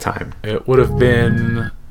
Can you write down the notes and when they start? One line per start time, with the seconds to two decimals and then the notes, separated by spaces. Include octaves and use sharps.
0.76 G1 C2 C#3 G#4
1.21 F3 G3 G#3 G#6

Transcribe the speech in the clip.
time. It would have been